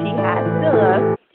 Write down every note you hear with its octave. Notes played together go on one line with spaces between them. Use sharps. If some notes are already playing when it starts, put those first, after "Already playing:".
Already playing: A2 E3 D5
A2 D5
C5
E3
B4
A2 A4
G4
A4
E3